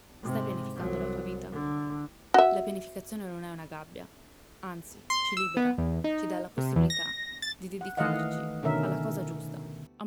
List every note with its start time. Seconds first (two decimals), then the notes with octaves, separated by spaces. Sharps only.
0.23 G#2 C3
0.76 C2 F#3
1.52 D3
2.34 F#4 E5
5.10 C6
5.37 E6
5.57 B3
5.78 E2
6.04 D#4
6.58 C3
6.76 E2
6.90 A#6
7.42 A6
7.81 F#5
7.97 D#3 E3 A3 D#5 F5 F#5
8.63 B2 D3 D#3 C#4 A#4 E5